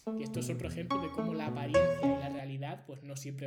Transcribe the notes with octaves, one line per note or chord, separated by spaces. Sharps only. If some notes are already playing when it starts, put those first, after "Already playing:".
A3
B2
E2
C#4 C#6
A3
B2
E2 C#5
C#4